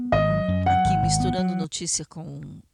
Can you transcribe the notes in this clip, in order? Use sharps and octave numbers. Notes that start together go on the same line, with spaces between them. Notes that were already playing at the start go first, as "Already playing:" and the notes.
Already playing: B3
G#1 D#5
F#3
F#2
F#3 F#5
G#1
G#1
B3
F#3